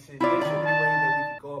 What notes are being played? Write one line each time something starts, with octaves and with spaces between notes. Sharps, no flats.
E4 F4 D5
D#3 D5
A5